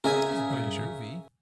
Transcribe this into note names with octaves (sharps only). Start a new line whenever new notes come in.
C#3 A#4 E5 G#5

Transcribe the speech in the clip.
It was a Oh, good yeah, sure. movie,